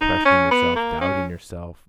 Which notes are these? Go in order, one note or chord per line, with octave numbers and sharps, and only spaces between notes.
D#4
C#4
B3
A#3
C#4